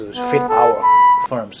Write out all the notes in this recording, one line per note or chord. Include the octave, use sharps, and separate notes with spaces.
B3
A4
B5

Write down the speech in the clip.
it fit our firm's